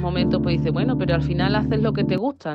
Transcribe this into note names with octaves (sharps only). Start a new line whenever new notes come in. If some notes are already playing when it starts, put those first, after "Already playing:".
Already playing: D2
C3 F3 A3 D4
D2
C3 F3 A3 D4
D2
C3 F3 A3 D4
D2
C3 F3 A3 D4